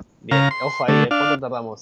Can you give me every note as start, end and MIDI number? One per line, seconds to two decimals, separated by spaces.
0.31 0.49 49
0.31 0.49 77
0.31 0.49 82
0.51 0.82 84
0.88 1.04 50
0.88 1.04 57
1.11 1.35 62
1.11 1.35 77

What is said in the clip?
Bien, ojo ahí, ¿eh? ¿cuánto tardamos?